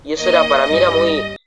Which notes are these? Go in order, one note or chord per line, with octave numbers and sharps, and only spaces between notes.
D#3 A#3 D#4 D#5
G2 G3 C#4